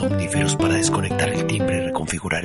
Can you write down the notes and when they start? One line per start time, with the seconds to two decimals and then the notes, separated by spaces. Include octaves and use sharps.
0.03 C4
0.10 G2 D4
0.35 D3 G3
0.60 G2 E4
0.84 D3 G3
1.10 G2 B3
1.34 E3 G3
1.59 G2 C4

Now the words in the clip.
omníferos para desconectar el timbre y reconfigurar